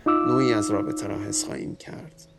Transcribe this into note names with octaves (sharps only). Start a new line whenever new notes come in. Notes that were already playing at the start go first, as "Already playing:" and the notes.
D#4 F4 D6 E6